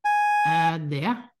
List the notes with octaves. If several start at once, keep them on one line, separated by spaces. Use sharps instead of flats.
G#5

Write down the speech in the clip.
Eh, det